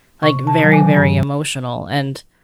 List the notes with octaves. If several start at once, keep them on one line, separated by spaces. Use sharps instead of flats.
C3 C#6
A5
D#3 F#3
G#5
G2